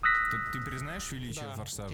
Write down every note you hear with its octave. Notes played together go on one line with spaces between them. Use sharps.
D#6 E6 F#6 A#6 B6